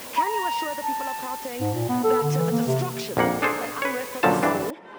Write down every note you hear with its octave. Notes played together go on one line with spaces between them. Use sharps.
A#5
A5
G#2
A#2
B3
A4
D3
E3
A#3
C3
A#1 F2 A#3 F#5
D4 G#4 A4 C5
B4 C#5
F#2 A#2 D3 F3 F#3 A5
G2 E3 D4